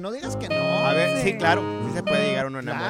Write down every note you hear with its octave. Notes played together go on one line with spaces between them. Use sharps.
G#1 C4
C#3 F3 D#5
G#2 G#3 D#4
A#2 G3
F#3 G#3 D#5